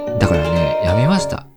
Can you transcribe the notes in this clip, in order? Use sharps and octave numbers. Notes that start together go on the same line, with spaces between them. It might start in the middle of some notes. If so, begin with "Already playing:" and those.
Already playing: D4
F4 A4
A4 C5
A#4 D5
C5 D#5
A#4 D5